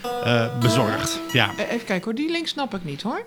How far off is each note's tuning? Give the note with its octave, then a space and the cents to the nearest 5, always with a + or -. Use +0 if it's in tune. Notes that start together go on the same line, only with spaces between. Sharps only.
B3 -30
E4 +0
B5 -35